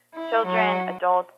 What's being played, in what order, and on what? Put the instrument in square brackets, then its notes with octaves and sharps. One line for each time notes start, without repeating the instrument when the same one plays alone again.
[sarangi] E4
F#3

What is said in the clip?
children, adults.